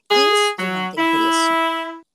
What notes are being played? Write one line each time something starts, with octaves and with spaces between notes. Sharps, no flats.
G#4
F#3
E4